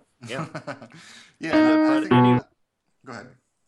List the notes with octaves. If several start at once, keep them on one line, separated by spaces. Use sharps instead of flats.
D#4
B2